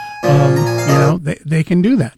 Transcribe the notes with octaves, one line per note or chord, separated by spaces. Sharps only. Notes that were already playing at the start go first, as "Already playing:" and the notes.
Already playing: G#5
A#2 F3
A#5
G#5
F5
A#2 F3 D#5